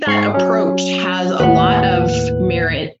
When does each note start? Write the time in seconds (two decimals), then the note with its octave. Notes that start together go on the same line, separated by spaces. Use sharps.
0.07 G#2 C#6 C7
0.34 F#3 C#4
1.40 D#2 A2 B4 F#5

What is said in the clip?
that approach has a lot of merit